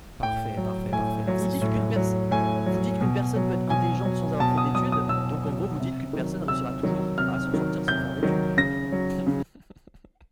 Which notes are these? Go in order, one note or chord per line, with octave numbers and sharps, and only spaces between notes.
A2 G5
F#3
A2 G#5
F#3
A2
F#3
A2 G#5
F#3
B2
F#3
B2 G#5
F#3
B2 A5
D#6
F#3 D#6
D#6
B2 E6
F#3
C3
D#3 F#3
C3 E6
D#3 F#3
C3 F6
D#3 F#3
C3 G6
D#3 F#3
C#3 A#6
F#3
C#3